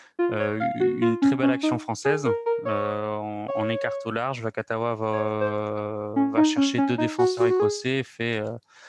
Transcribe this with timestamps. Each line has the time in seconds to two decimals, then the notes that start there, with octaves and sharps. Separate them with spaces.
0.19 F4
0.40 C#5
0.60 F5
0.80 F#4
1.02 F4
1.22 C#4
1.43 C#4
1.63 D#4
2.05 G#4
2.25 A#4
2.46 A#4
2.66 C#5
3.48 C#5
5.13 C#5
5.41 C5
6.16 C#4
6.37 D#4
6.57 C#4
6.78 C#4
6.98 D#4
7.18 F#4
7.40 F#4
7.50 F#4
7.60 G#4